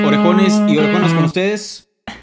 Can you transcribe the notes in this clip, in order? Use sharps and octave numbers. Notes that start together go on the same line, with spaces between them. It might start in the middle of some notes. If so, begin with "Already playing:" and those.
Already playing: G#3
G#3
E3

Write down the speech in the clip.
orejones y orejonas con ustedes,